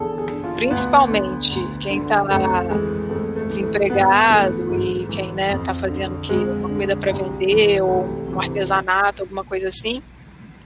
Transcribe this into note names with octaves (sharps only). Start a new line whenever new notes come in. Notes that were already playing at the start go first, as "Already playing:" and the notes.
Already playing: E2 D3 G#4 A4
G#4
D3
F4
D2 B3
D3
D2
D3
F2 A3
E3 G#3
F2 A3
A3
E3
A3
G#2 B3
E3 A3
G#2
E3
F2
D3
F2 G#3
D3
C2
C3 E3
C2 A3
C3 E3